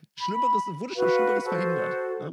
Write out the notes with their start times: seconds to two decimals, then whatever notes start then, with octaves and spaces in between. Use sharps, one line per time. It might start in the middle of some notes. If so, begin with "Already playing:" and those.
0.18 B5
0.96 F#4 B4 F5
1.45 F#4 A4 C5